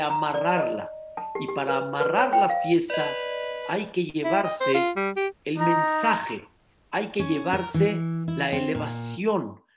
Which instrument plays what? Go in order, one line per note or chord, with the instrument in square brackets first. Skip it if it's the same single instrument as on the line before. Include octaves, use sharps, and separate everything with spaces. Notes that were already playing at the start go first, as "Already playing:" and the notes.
[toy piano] A#5
D5
D#5
A5
G4
G4
B4
B4
C#5
G5
F5
[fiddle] B4 [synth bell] D5 D#5
[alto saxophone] E4
D#5
C5
F4
G3
G4
[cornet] D#4 [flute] A#5
[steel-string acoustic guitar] C#4
A#4
E3
E4
C4
A#2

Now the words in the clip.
amarrarla. Y para amarrar la fiesta hay que llevarse el mensaje, hay que llevarse la elevación,